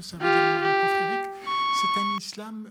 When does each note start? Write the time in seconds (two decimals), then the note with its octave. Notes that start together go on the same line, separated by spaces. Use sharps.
0.21 F4 G4
0.62 G4
1.45 C#6